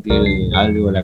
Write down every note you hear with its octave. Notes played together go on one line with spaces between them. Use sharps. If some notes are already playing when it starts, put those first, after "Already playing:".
C2 F2 F#3 F#4 A#4 D5
D4 C7
D2 G#2 B2
F2 G#4 C#7
G2